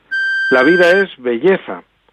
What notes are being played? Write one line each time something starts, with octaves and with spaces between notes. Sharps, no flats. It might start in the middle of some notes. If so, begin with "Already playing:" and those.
G6